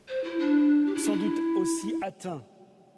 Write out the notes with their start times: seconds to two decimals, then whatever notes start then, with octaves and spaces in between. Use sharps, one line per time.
0.08 C5
0.24 E4
0.39 D4
0.86 G4
0.95 E4
1.03 D4
1.12 E4
1.79 E4